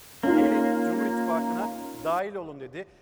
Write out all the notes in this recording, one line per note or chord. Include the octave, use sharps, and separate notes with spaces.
A#3 C#4 D#4 F4